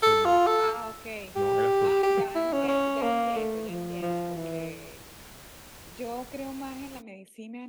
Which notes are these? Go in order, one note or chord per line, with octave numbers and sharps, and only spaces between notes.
A4
F4
A4
G4
G4
E4
C#4
C#4
A#3
A3
F3
F3
E3